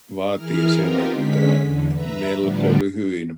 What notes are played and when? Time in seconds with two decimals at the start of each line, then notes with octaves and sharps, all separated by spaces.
0.34 E3 E4 G#4 A#4 F6
0.72 B3 C4 D#4 F4 G4 A#4
1.12 D3 G#3 C#4 B6
1.61 E2 D3
1.92 B4 E5 A#5
2.36 A2 D3 F3 G3 B3 D4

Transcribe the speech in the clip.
vaatii sen, että melko lyhyin